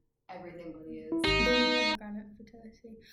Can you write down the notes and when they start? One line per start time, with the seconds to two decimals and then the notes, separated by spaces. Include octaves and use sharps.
1.12 E4
1.25 G#1 D#4 G4
1.46 B3 B4